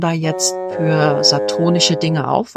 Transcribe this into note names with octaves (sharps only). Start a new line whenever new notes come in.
F#3
G#2